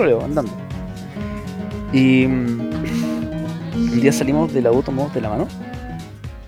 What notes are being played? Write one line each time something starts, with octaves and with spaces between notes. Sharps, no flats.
C#3
F#2
G#3
F#2
C#3
F#2
F#2
C#3
G#3
C#3
F#2
G#3
G#3
F#2
F#2
F#2
G#4
A#3
D#4
E3
A#3
D#4
D#4
E3
E3
E3
A#3
A#3
D#4
G#4
A#3
A#3
F#2
C#3
E3
F#2
F#2
F#2
F#2
B3
B3
E3